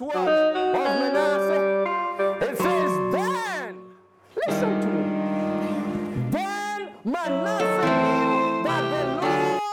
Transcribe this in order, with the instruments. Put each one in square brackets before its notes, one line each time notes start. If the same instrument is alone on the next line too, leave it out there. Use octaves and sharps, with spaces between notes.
[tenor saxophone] F#3
D#4
F#4
C#4
G3
F4
G3
[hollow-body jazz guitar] F#3 [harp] D5 C6 C#6
[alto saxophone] D#3 [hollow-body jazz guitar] G3 E4 G#4 [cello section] G#3 D4 F4
[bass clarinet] F#3 [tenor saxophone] E4
[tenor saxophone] D#3 [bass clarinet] F#3 [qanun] A4
[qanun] E3 A3 [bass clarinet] C4 [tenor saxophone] C5
[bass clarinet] C3 [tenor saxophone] G4
[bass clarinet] D2
[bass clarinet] D3 [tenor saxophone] F#3 [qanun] D4 F4